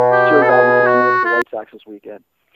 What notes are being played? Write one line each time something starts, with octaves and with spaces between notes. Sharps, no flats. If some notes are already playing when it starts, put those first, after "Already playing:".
Already playing: B2
G4
A4
G#4
F#4
F4